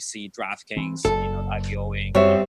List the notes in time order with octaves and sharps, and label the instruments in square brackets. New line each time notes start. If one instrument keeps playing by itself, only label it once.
[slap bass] E3 C4
[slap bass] F#1 [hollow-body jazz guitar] A4
[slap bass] F#2 [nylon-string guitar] G3 C4 E5 [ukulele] F#4 C#5